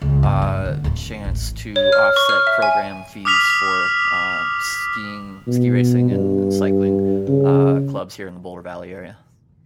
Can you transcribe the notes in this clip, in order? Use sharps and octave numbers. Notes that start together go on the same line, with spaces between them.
C#2
G1
G2
D3
D1
A1
C#5
F6
C#6
F6
E5
G#5
D6 D#6 F6 B6 F7
B2
G2
C#3